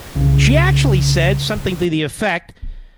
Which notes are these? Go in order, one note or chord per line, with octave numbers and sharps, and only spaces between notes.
C2 C#3